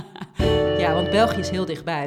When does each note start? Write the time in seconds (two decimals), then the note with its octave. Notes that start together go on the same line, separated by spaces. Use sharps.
0.39 A#1 D#2 D#3 A3 F#4 A4 D5
0.64 F2 C3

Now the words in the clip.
ja, want België is heel dichtbij.